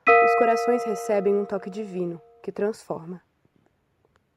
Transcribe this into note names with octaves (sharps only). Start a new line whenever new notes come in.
A#4 F5 D#6 E6 B6 D#7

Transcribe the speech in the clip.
os corações recebem um toque divino, que transforma.